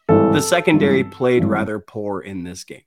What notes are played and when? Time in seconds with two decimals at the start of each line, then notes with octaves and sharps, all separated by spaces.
0.09 G#1 G2 E3 A4
0.73 G#1 G2 E3
1.37 G#1 G2 E3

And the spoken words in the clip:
the secondary played rather poor in this game.